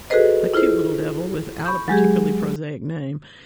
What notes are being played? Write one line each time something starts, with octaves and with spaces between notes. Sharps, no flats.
F#4 G#4 A4 B4 C5 D#5
E4 F4 G#4 A4 C5
B5 C#6 G6
F#3 G#3 G4 G#4